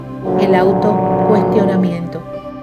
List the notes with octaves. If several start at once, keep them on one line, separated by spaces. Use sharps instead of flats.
A#1 A#2 D3 F#3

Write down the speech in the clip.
el autocuestionamiento.